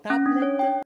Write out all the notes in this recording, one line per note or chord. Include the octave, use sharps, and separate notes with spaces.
C#4
D4
C#5
G5